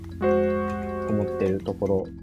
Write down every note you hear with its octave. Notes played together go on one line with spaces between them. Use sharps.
G#3 F#4 C5